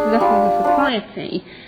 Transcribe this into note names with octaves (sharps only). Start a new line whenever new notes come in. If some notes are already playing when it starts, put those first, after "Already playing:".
Already playing: D4 G#4
G3 F4
D4 F4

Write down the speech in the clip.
is us as a society.